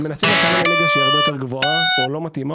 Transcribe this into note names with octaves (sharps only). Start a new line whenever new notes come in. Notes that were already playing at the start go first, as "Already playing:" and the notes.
E3 C#4
D5
F#5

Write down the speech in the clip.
הם מנסים לכוון לליגה שהיא הרבה יותר גבוהה, או לא מתאימה,